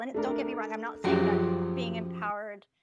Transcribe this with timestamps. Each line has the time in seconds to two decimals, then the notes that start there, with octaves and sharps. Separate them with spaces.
0.14 A3 D4 A#4
1.04 F#2 C#3 F3 F#4 G4